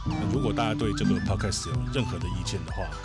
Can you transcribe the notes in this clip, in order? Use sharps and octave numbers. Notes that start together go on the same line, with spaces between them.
A#1 F2 A2 D#3
D3
D3 G3 B3
D#2 G#2
B2
A2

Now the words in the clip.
那如果大家对这个 podcast 有任何的意见的话，